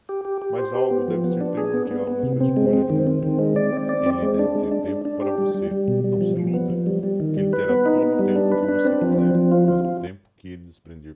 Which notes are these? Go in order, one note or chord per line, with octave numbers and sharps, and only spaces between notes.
G4
G4
G4
C5
G4
B3
F3
B3
D4
G#4
B3
B3
B3
C3
C4
G#3
C4
D#3
C4
D#3
G#3
D5
C4
D5
C4
G#3
D4
G#3
D4
D4
D4
G4
G3
G3
G3
B2
G3
F3
F3
B3
F3
G3
G3
D#3
G3
B4
B3
D#4
B3
G3
D4
B4
D4
C4
F3
C4
F3
F4
F4
F4